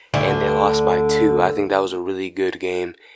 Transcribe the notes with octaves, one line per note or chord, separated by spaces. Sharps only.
D2 D3 A3